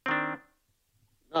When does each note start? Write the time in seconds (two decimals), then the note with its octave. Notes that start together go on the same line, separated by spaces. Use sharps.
0.06 C4
0.08 D#3
0.11 D4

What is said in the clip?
No,